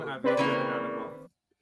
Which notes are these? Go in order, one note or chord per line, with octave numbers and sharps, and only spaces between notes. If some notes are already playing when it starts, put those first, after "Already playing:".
C4 B4 D5
C#3 E3 A#3